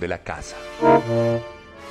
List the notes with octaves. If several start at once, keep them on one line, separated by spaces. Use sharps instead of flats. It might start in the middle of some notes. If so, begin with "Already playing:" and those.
C#3 A#3 D#4 E4 A#4
A#2